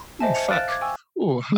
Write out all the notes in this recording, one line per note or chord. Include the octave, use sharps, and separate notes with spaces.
C5 D#5 E5 G#5 A5
C#7 F7
F5 F6 F#6 A6 D7 E7
D6 G#6
G5 G#5 C#6 E6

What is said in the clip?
oh fuck, oh mm.